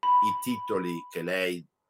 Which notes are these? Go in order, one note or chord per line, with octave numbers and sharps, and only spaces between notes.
B5